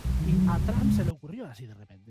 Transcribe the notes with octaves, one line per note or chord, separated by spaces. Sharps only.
B1
D#3
F#3
D#1
C2
G#2
F#1